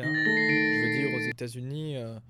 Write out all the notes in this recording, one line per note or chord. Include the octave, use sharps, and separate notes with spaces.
D#3 A#6
A6
A3 A#6
C7
D#3 A#6 D7